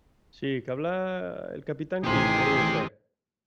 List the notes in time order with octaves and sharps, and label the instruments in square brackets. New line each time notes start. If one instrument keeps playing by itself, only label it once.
[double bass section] A1 D#3 [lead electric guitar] G4 C5 [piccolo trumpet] G#4